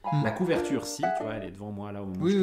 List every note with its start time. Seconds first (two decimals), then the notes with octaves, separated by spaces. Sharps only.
0.04 F5 G#5 A#5 B5
0.55 D4 F4 A#4
1.03 G#4 E5 F#5
1.20 D4 A4 D#5 E5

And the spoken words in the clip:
Hmm. La couverture, si, tu vois, elle est devant moi là au moment où je te